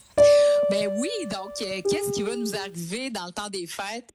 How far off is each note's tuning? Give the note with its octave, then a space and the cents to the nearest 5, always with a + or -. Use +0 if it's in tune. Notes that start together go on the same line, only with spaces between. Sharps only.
D5 -15
G4 +45